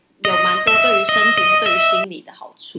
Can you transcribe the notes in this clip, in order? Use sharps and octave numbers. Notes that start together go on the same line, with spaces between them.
D#5
E5
D#5
D#5
E5